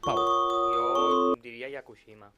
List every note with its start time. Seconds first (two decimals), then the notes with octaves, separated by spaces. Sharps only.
0.03 F4 A#4 C#5 F#5 C#6
0.17 D#6
0.27 C#6
0.50 D#6
0.73 D#6
0.95 C4 F4 A4 C#5 C#6
1.11 C6